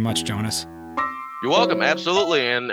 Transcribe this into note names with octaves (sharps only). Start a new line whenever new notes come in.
E2
C6 D6 E6 A#6
F#3 E4 C5 C#5
E5